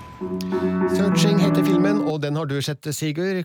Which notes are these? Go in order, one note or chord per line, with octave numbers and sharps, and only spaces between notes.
F#2
F#2
F#2
E3
D4
D4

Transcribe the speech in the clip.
Searching heter filmen, og den har du sett, Sigurd.